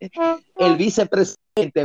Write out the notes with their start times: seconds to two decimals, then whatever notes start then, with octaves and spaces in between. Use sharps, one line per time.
0.19 E4
0.59 F#4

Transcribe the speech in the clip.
el vicepresidente